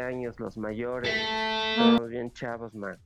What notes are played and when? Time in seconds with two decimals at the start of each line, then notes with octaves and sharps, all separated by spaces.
1.05 A4 E5
1.75 A#3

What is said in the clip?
años los mayores. Estábamos bien chavos, man.